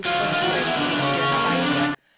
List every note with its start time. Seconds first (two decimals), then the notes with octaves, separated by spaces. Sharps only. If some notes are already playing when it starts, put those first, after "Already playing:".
0.05 F#3 F4
0.23 D#3
0.33 F4
0.41 D#3 F#4
0.53 G#4
0.59 B3
0.65 E4
0.77 F#3 D4
0.90 D4
0.95 C#3
1.01 C#4
1.14 C#3 C#4
1.31 A#3
1.49 F3 C4
1.62 D4
1.68 C#3
1.73 D4